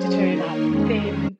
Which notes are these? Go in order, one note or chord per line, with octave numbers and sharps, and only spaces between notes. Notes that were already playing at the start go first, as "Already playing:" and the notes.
Already playing: F#3 C#4 G#4 C5
D#3 A#3 D#4 A#4 C#5
F2 D#3 G#3 C#4 G#4